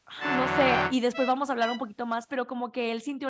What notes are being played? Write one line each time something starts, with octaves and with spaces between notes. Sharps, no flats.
E2 D3 F#3 A5
G5
E5
B5